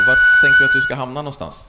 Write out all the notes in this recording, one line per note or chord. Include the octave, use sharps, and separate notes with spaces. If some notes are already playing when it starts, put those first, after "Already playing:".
Already playing: F#6